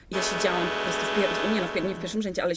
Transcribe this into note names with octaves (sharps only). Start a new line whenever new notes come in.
G2 B2 G#3 A3